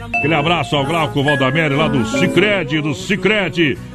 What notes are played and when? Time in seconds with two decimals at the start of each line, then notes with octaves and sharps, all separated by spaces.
0.14 A2 F5 E7
0.71 G#3
1.28 C4 G#6
1.80 A3
2.12 A2 C3 C#5 D7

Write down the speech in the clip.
Aquele abraço ao Glauco Valdamere lá do Cicred, do Cicred.